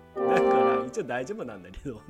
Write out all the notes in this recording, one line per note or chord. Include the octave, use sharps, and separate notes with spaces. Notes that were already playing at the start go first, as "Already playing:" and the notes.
A#3 C4 G4 D5